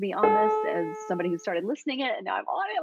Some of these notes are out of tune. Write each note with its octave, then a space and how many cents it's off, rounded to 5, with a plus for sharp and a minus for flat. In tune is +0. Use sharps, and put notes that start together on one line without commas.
A4 -35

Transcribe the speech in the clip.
be on this as somebody who started listening it and now I'm on it.